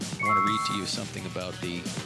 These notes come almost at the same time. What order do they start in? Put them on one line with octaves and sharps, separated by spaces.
C#7 C#6 C7 E6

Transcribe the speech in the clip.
want to read to you something about the